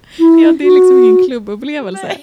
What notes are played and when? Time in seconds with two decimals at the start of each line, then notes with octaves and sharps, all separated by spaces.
0.20 E4
0.63 F#4